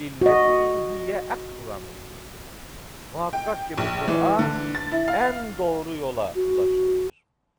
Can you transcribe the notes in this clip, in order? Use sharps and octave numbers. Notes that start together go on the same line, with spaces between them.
F#4 D#5
G5
A#1
E3
D3
A6
E4
F5
F#4